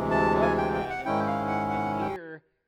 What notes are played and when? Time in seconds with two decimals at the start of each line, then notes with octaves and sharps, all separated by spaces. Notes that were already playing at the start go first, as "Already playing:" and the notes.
Already playing: D2 C3 E3 G#3
0.11 A5
0.42 G#5
0.58 G5
0.74 G5
0.90 F#5
1.05 G#2 D#3 G#3 C#4 E4 G5
1.27 F5
1.48 F#5
1.69 F#5
2.01 G5